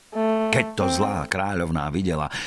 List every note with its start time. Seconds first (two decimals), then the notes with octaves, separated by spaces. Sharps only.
0.14 A3
0.80 C4